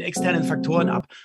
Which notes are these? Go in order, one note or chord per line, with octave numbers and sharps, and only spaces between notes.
C3 F#3 A3 C4 F#5
C3 F#3 A3 C4